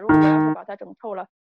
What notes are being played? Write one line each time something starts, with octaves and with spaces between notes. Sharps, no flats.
D#3